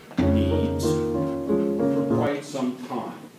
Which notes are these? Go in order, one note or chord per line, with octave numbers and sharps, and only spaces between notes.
F2 C#3 F3 C#4
C#3 A#3 D#4 A#4 C#5
D#3 A#3 F4
D#3 C#4 F4
F3 G#3 C#4
C#3 A#3 C#4
A#2 A#3 F4 G#4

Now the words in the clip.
needs for quite some time.